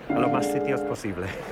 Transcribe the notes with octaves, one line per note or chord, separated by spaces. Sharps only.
D3 F5
G#3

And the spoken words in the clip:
los más sitios posible.